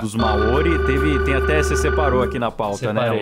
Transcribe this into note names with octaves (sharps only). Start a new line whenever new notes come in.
D2 G#3 F#4 G4 D6 F#6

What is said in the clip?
dos Maori. Teve, tem até, você separou aqui na pauta, Separei.